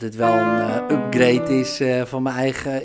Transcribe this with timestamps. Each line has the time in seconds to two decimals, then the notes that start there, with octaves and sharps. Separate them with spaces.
0.23 E3 F4
0.46 D4
0.68 B3
0.91 G#3
1.14 E3
1.36 D4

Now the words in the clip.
het wel een eh, upgrade is van mijn eigen